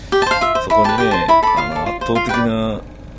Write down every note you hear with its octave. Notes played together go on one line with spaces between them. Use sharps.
G4
A5
C5 F5
F4 E5
C5
E4 B5
G4 B4 A5
G4 G5
C5 A5
E4 B5
A4 D5 B5
F4 F5
A4 D5
F4
C5
F4 F5
B4 D5 G5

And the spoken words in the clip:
そこにねあの圧倒的な